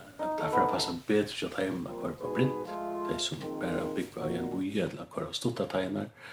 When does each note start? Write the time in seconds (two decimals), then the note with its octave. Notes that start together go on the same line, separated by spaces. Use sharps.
0.19 D#4
0.39 A3
0.52 B3
0.70 A5
1.86 F3 G3 A#3 C4
2.20 G#2 B2 G#4 B4
2.65 F3 G#3 A3 F4
3.39 D#3 F3 G#3 A#3 C4
4.17 A#2 A#3 D#4 F#4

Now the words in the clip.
de får passa bedre til at de kører på print. de som bare bygger i en boi eller kører stutta tegner,